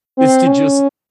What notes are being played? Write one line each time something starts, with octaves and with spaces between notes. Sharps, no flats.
C4
C#4